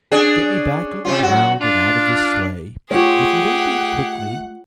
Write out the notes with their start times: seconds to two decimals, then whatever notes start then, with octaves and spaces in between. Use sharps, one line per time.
0.12 C#4 D4 G#4
1.05 C3 C#4 F4
1.23 F#3 F#4
1.61 D4 F4
2.91 A3 F4 G4 G#4 C#5 F#5